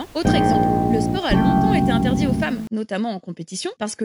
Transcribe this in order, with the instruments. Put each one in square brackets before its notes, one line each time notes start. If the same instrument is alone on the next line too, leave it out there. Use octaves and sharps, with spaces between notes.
[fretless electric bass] A#1 G#2 [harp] D#4 G5
[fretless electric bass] F#1 C2 F#2 [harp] E3 A3 G5